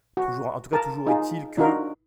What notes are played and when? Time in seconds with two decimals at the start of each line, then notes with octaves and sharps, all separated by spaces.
0.17 F#4
0.73 A#4 A5
1.07 D#4 F4 G#4
1.57 D4 D#4 F4 F#4 A#4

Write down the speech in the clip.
En tout cas, toujours est-il que